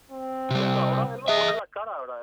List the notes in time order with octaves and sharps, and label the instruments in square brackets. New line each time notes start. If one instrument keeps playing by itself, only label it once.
[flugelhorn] C4
[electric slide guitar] C3 G3
[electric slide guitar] G#4 E5 [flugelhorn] D#5